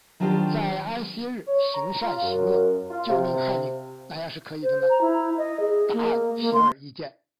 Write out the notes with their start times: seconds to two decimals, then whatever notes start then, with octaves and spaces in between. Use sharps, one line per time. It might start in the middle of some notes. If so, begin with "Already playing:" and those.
0.20 D#3 F#3 D4 F4 G4 C5
1.48 C#5
1.74 A#5
2.02 F4
2.22 F#2
2.90 F4
3.09 C3
4.63 C5
4.90 A#5
5.01 E4
5.38 D#5
5.60 G#4
5.93 A#3
6.41 A#3
6.54 C6